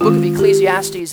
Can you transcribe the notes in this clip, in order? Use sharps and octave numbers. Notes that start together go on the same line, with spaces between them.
D#3 G#3 C4 F4
G4